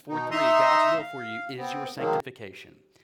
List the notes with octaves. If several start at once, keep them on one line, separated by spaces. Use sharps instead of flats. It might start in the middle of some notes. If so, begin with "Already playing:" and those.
B2 D#4
D#4 D#5 E5 A#5 C6 D#6
F5
B3 C4
D#3 F3 F#3 G#3 A#3